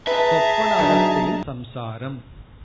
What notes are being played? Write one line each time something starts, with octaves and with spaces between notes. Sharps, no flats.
G#4 B4 E5 A5 A#5
B2 D#3 F#3 D4